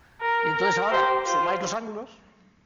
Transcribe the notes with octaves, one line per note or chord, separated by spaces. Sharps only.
A#4
A#4
G4 C5
F4 C5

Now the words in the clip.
Y entonces ahora sumáis los ángulos